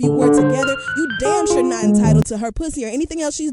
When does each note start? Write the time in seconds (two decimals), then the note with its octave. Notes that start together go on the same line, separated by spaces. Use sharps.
0.03 D3
0.22 D3
0.38 C5
0.63 F6
0.88 F#6
1.10 G6
1.25 G#4
1.50 F4
1.82 G#3
2.04 D#2